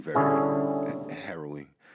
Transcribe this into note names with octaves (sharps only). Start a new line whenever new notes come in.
D3 G3 C#4 E4 G#4